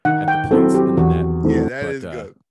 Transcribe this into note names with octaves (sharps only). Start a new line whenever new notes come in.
D#3 F#5
G5
F#3 C4 E4 A4
G4
E2 F#4
D#3 A3 C4 E4